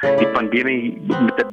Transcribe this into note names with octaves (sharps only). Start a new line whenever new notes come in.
C#3 A3 C#4 E4
E4 D5
B3 C4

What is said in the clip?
die pandemie met 'n